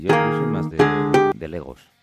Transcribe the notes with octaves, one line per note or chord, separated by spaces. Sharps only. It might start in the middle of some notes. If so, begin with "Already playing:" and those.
D#3 A#3 G#4
D3 G#3 G#4
G4